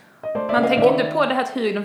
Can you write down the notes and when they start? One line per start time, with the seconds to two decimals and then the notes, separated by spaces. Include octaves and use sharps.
0.23 D#5
0.35 A3 C5 D5
0.49 D5 E5
0.56 C#3
0.63 D#5 F5
0.77 D#3 D5 E5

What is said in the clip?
Man Och- tänker och- inte på det här att huden